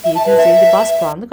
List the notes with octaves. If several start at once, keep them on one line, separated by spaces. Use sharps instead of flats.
E5
A5
B4
E5